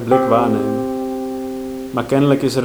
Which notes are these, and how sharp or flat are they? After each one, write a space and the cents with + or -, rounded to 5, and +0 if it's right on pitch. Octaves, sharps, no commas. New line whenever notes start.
C4 +0 G4 +0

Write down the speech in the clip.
blik waarnemen. Maar kennelijk is er